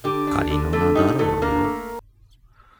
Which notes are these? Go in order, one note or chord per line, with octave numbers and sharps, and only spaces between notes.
D3 G4
D4
D3
D3 A3 A4
D#4 G4
D3 A3 A4
A#3 D4 A#4
A3